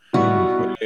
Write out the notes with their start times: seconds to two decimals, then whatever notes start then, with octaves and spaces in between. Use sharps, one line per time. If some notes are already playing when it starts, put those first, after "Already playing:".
0.13 B2 G3 B3 E4 F#4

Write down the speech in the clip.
Mm. Pues